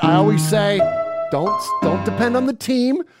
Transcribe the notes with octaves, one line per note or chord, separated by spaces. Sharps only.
D#3
E5
C6
G2